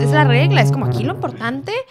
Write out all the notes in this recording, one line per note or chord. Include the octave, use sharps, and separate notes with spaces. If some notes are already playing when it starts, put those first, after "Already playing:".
Already playing: C#3
B2
A#2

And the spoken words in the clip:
es la regla. Es como aquí lo importante